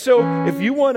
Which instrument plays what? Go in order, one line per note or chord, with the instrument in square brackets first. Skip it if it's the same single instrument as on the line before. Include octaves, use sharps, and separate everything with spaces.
[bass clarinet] E3 [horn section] C#4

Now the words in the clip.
So if you want